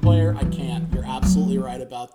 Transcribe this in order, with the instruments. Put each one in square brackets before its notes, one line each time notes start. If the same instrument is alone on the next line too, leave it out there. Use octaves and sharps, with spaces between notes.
[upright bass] G#2 B3
E3 F#3
D2 G#3
F#3 A3